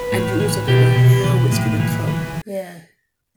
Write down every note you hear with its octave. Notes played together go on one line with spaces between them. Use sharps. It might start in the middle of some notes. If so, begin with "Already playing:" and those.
Already playing: B4
A2
E3
B2 G4
B2
E3
A2
E3
E3